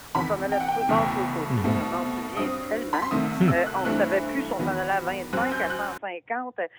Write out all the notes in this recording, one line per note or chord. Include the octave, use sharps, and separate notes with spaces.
E2 C3 D#3 B5
G5
F#5
G5
F#1 E2 B2 A3
C2 B2 A3 C4
G2 F#3 C4 D#6
B5
C6
C2 C3 D#3 A3 D#6
E6
F#6
G2 E3 A3 C4 F#6
E2 D#3 F#3 B3
F#2 F#3 C4 F#6
G6
F#6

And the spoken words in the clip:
On s'en allait de tous les bords, tous les côtés. Mhm. Je m'en souviens tellement. Hmm. Euh, on savait plus si on s'en allait à 25, à 150,